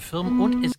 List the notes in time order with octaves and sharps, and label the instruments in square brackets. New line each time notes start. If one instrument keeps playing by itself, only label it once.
[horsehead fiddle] B3